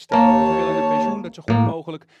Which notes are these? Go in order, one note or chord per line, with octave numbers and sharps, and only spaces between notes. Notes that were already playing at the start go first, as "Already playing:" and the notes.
D#2 A#3 A#4 C#5 A5
A2 A#3